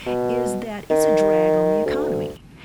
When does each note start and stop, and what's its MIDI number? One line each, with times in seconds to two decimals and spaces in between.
0.06 0.67 47
0.90 1.84 51
1.86 2.29 38